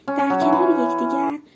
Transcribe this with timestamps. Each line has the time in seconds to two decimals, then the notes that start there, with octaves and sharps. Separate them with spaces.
0.08 C#4
0.19 C#4
0.30 F#3
0.41 E3
0.53 E3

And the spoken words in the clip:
در کنار یکدیگر